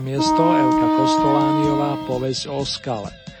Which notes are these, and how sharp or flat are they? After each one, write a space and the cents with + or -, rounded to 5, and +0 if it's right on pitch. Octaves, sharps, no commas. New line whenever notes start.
D#4 +5